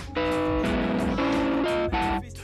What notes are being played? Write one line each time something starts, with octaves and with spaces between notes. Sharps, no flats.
D#4 B4
F#2 G#3 B3 E4
C#4 D4 E4 C5
F4 D#5
G2 E4 F#5 A5